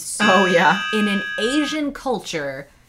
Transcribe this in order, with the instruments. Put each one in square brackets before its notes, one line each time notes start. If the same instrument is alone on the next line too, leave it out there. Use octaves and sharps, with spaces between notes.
[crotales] D#6 G6 G#6 D7 E7 F#7